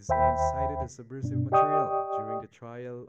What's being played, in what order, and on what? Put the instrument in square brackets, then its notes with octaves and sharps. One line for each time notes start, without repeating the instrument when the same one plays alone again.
[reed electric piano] D#2 C5 E5 G5 B5
G2 B2 D4
G4 D5 D#5 G5 C#6 D#6